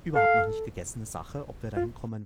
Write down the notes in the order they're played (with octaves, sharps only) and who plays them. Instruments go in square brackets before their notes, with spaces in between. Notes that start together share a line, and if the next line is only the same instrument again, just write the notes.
[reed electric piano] A4 [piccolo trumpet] F5
[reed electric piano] F4